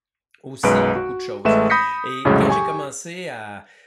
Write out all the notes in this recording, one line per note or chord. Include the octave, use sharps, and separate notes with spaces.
B1 F#2 G#3 B4 D7
F#4
A1 G#3 A3 B4 E5 E7
B5 D#6 G6 A#6 B6 C#7
C2 F2 A2 C#3 F#3 G#3
G4 G#5 C#6